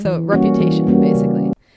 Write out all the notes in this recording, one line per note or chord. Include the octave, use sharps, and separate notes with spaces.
E3
G3 A#3 C#4 F#4
E3
G3 A#3 C#4 F#4
C#3